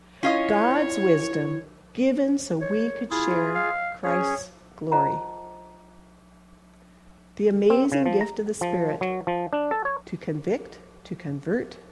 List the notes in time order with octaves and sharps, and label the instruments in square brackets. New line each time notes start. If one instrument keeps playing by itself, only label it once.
[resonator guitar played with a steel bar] C#4 F4 D#5 [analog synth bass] E4 [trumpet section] C#5
[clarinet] C#5
[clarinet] E4 [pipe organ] F4 G#4
[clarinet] F5
[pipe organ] C#4 G#4 [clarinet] C#5
[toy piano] F4 C5 D#5 F#5 A5 A#5
[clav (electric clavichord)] C4
C#3
F3
A#5
F3
F#3
F3
D4
A4
C#5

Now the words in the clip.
God's wisdom given so we could share Christ's glory. The amazing gift of the Spirit to convict, to convert,